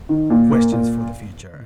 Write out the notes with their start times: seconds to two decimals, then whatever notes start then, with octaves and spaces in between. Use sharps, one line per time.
0.09 D#3
0.30 A#2
0.52 A#3
0.72 A#2